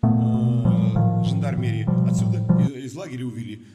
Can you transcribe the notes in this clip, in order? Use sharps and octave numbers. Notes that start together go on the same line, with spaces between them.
A#2 A3 B3
B2
A#2 F3 G3
A2 D#3 F3
A2
A2
B2 F3 G3
A2
B2 F3 G3